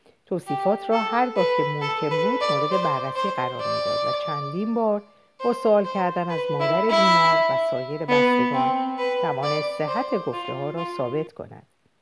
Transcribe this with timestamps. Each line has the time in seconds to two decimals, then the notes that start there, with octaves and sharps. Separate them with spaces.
0.47 G4
0.92 A4
1.37 B4
1.81 A4
2.11 B4
2.41 D5
2.71 C5
3.16 C5
3.61 D5
5.40 C5
5.85 C5
6.30 B4
6.60 E4
6.89 E4
8.09 B3
8.53 C4
8.98 B4
9.43 D5
9.88 C5
10.33 F4
10.78 F4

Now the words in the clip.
توصیفات را هرگاه که ممکن بود مورد بررسی قرار می‌داد و چندین بار با سوال کردن از مادر بیمار و سایر بستگان توانست صحت گفته ها را ثابت کند.